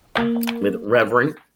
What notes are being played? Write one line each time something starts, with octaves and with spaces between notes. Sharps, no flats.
A#3